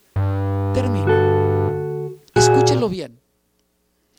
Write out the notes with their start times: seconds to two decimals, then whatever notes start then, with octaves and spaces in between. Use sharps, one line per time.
0.16 G2
1.05 D2 F#4 A4
2.36 A#2 F#4 G#4